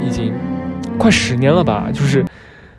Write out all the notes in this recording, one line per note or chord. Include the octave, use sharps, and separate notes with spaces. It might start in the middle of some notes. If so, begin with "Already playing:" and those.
Already playing: A#2 F#3 B3
F2 D3 F#3 C4
G2 E3 A#3
F2 D3 F#3 A3
F2 C3 F3 G3